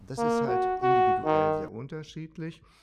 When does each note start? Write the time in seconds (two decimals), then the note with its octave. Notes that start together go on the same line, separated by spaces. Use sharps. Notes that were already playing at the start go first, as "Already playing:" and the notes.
0.18 A#3
0.48 F#4
0.82 F#4
1.25 D#3